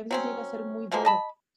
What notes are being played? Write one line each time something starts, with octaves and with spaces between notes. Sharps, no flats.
F#3 C4 C#4
B2 F3 G#3 A#3
D#5 A5 B5